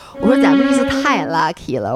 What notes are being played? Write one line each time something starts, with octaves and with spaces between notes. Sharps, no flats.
C#4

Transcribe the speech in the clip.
：“我说咱们这次太 lucky 了。